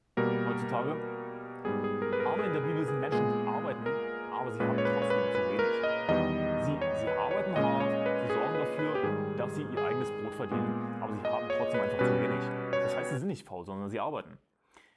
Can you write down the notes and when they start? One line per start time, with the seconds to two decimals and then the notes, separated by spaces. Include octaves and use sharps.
0.17 B2 G3 A#3 A#4
1.65 G#2 G3 B3 G#4
1.84 G#4
2.02 A#4
2.13 B4
2.20 A#4
2.39 G#4
2.64 G#4
2.88 G#4
3.12 A#2 G#3 B3 G#4
3.86 A#4
4.60 A#2 G#3 C#4 B4
4.78 C#5
4.85 B4
5.02 C#5
5.10 B4
5.35 B4
5.59 A#4
5.83 D#5
6.08 E2 D#3 G3 B3 D#5
6.81 C#5
7.07 B4
7.31 C#5
7.56 A#2 G#3 C#4 D#5
7.80 C#5
8.06 B4
8.30 G#4
8.55 B4
8.79 B4
8.95 G4
9.03 G#2 D#3 G3 G#4
9.77 G#4
10.51 A#2 G#3 B3
11.25 D#5
11.50 C#5
11.74 B4
11.99 B2 G3 C#4 B4
12.73 C#5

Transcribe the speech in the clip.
heutzutage. Arme in der Bibel sind Menschen, die arbeiten, aber sie haben trotzdem zu wenig. Sie, sie arbeiten hart, sie sorgen dafür, dass sie ihr eigenes Brot verdienen, aber sie haben trotzdem einfach zu wenig. Das heißt, sie sind nicht faul, sondern sie arbeiten